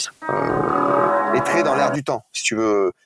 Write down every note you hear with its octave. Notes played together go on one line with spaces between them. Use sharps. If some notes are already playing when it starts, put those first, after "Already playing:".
D#4
C#4
C#3 G#3 B3
C#4
C#4
C#3 G#3 D#4
E4 F#4
C#3 E3 G#3 E4
C#4
B3
C#3 E3 G#3 D#4
C#4